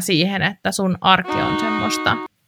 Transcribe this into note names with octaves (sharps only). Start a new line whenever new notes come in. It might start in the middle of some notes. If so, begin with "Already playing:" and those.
D#4 F#4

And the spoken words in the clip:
siihen, että sun arki on semmoista